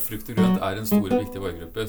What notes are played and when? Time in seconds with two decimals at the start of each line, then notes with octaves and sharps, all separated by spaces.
0.37 F#3
0.91 G#3
1.11 B3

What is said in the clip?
frukt og grønt er en stor og viktig varegruppe